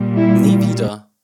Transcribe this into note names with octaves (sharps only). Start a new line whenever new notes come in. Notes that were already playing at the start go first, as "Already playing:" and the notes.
Already playing: A#2 G3
E4